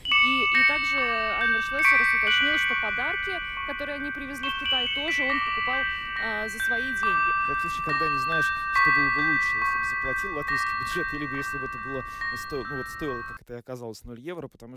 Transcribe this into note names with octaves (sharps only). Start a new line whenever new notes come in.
F#7
D6 C#7 E7
G6 A#6 C#7
D6
G6
C#7
C#6 B6 D7
F#6 D7 F#7
C#6
F#6
C#6
G6
C#6 E7 G7
D7 F#7
G6 C#7 E7
B6 D7
D6 A#6
G6
D6 A#6
G6
D6
G6
D6 A#6
G6
C#6 B6
G6
C#6
G6
D6 A#6
G6
D6
G6
C#6 A#6
E6 G6
C#6